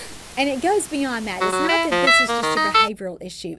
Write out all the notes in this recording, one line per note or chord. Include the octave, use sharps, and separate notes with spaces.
F#3
F#3
E4
F3
E5
A#3
D#3
D#4
A4